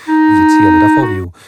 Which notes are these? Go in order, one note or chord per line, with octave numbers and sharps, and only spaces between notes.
D#4
F#4